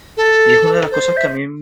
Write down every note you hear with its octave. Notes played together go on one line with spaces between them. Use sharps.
A4
C5
E5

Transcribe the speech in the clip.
Y es una de las cosas que a mí